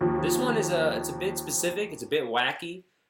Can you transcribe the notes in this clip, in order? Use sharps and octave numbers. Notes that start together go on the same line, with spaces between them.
D#2 F3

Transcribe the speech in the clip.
This one is a it's a bit specific. It's a bit wacky.